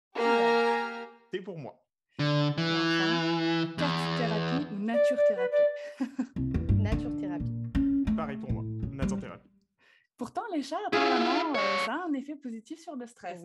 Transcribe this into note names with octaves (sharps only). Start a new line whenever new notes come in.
A#3 G4 G#5 A#5 F6
D3
E3
E2
D5
D5
B4
D5
C2
E2
G2
D3
A#2
C#4
A3
A2
C#3
G3
E4 F4 G#4
G3 C#5